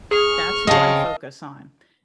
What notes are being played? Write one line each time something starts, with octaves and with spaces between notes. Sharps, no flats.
G#4 C#6 F6
C#3 C4 D#5 F5 A5